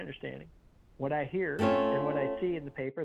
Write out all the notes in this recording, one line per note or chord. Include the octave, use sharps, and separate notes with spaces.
A3 C4 C#4 F4 C#5